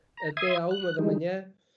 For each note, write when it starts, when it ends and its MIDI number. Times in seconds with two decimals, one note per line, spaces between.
0.17 0.31 82
0.37 0.57 76
0.37 0.57 84
0.37 0.57 87
0.37 0.57 92
0.71 0.96 90
0.99 1.18 52
0.99 1.18 55
0.99 1.18 56
0.99 1.18 63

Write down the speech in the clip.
até à uma da manhã